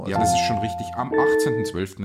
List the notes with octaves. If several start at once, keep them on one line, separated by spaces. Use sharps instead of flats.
F2 F5 A5
D#4 A4 A6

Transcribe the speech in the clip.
Also, Ja, das ist schon richtig. Am 18.12.